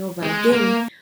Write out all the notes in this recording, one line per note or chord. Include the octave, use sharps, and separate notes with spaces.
G#3
A#3